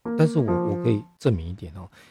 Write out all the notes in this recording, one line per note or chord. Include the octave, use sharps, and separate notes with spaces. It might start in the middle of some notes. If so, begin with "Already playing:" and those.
A#3
F3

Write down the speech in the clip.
但是我我可以证明一点哦，